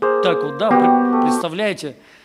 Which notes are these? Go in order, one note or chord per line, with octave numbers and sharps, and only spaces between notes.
A#3 G#4 C5
G3 B3 F#4 G4
A3